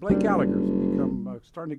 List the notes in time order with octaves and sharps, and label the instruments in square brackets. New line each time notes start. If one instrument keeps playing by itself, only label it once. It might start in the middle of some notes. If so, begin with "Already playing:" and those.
[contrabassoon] F#1 [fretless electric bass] G3 C4 D4